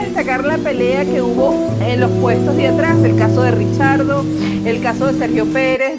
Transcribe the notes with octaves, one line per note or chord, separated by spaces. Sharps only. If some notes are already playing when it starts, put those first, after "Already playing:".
Already playing: A#2 F#3 B3
D4
A#2
F#3
B3
E4
A2
F#3
B3
E4
A2
F#3
B3
D#3
D#3
G3
B3
D#3
D#3